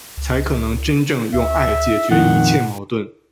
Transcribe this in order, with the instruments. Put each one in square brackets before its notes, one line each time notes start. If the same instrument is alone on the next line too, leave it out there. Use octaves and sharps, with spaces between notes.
[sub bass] C#2
[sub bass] D2 [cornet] E5
[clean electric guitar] F2 D#3 [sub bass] A#2 [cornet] F#5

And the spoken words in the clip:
才可能真正用爱解决一切矛盾，